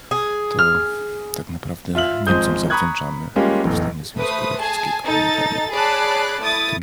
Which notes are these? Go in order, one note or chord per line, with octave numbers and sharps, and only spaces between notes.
G#4
F6
F4 E5 F6 F#7
G#1 F3 G#3 C5 D#6 G6
A#5 B5 C#6 D#6 F#6 G#6
G3 G#3 A#3 C#4 F4 G4
F1 B1 E2 A2 E3
A3 B4 C5 D#6
G#4 G#5 A5
D#4 A4 A6
G#4 C#5 D5 A5 B5 F#6
A3 E4 D#6 A6